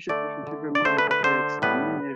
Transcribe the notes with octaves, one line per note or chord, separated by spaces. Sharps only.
D3 A3 D5
D3 A3
D5
D3 A3 C5
B4
B4
D3 A3 C5
A2 G3 B3 B4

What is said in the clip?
się, proszę Ciebie, moje takie wspomnienie